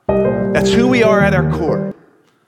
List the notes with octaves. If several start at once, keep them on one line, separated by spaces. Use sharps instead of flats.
C2 D#5
A#2 C5
G3
C2
C2
A#2
G3
D#2
D#2
D#3
G3 C5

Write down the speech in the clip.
That's who we are at our core.